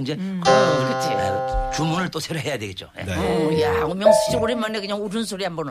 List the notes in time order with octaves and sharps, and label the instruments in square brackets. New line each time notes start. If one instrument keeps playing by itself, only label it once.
[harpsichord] C3 G4
[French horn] A#4
[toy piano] C#5 D#5 E5 A5 A#5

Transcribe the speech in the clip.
이제 어, 그걸, 그치. 예, 주문을 또 새로 해야 되겠죠 예. 네. 어, 야, 오명수 씨 오랜만에 그냥 울은 소리 한번